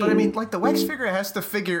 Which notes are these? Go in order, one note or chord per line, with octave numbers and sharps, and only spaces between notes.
G3 C#4 E4 A4
G3 C#4 E4 A4